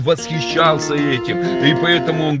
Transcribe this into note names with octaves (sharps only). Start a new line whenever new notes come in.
A#3
F4
D#3
D#3
A4
F4
F4
F3
C3
A#3
F4
C3
A4